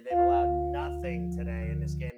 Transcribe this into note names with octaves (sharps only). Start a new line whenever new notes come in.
D2 F4 F5
D3
D2
F3
D2
D3